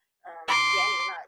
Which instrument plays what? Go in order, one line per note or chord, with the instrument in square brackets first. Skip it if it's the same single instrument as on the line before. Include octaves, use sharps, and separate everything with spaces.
[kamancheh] C6 D6